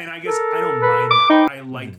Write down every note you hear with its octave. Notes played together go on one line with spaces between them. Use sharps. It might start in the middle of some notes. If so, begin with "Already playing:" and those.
A4 A#4
B4
D6
D#4 C5 G5 B5